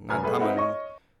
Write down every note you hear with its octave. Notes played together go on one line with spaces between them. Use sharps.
F1 F#2 B4 G#5 F6
G3 A3 E4 G#4 B4
C4 D#4 E4 B4 F#5
C#5 D#5 C#6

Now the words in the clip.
那他们